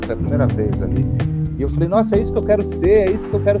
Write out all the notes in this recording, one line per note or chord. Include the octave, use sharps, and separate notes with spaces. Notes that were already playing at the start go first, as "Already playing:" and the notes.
E2
B2
C#2
C#2
C3
E1
D#3
C#2
D3
A3